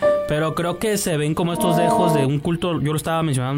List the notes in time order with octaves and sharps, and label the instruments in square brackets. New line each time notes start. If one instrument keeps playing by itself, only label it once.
[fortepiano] D5
[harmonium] A3 A#3 D#4